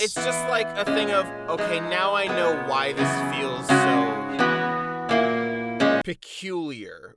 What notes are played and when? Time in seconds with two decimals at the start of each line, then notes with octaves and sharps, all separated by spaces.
0.16 E3 B3 E4
0.86 A#2 G#3 C#4
1.57 E3 G#3 D#4
2.27 A#2 G#3 B3
2.97 F#2 C#3 E3 B3
3.69 C#3 G#3 C#4 F#4
4.39 E3 B3 F#4
5.09 A#2 A#3 E4
5.80 A#2 G#3 C#4